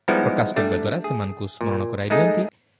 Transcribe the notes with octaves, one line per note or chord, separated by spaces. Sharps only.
F3 G3 G#3 B3 D#4 E4
G3 A3 D4
G#4
A#2
G#3 A3 D#4 G#4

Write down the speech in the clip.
ପ୍ରକାଶ କରିବା ଦ୍ୱାରା ସେମାନଙ୍କୁ ସ୍କରଣ କରାଇ ଦିଅନ୍ତି